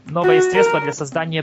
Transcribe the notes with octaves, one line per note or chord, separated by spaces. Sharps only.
F#4
A#4